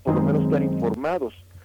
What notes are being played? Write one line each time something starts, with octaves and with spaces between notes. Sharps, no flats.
F#2 D#3 G#3 C4 D#4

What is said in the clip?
por lo menos estar informados